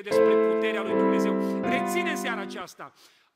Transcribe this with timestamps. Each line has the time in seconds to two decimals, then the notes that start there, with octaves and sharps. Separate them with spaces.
0.11 A3 E4 A4 C5 E5
0.87 G3 C4 E4 A4
1.63 G3 B3 F4